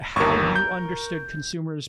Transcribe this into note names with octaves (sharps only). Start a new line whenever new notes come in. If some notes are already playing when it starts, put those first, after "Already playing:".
G1 D#2 A#4 C#6
G6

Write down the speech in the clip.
how you understood consumers'